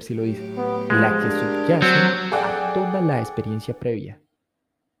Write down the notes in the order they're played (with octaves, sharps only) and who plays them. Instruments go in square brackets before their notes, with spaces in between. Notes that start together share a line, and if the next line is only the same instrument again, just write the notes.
[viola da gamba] A2 F#3 G4
[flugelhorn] B3
[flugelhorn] F3 [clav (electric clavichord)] G#3
[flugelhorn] D4 [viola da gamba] G4 A#4
[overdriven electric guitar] F#3 [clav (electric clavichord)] C4
[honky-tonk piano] G#4 A4 D5 F#5 G5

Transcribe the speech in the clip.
lo dice, la que subyace a toda la experiencia previa.